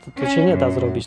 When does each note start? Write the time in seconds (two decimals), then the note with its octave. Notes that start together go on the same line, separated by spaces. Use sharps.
0.21 C#4
0.53 F#2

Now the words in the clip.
To, to się nie da zrobić.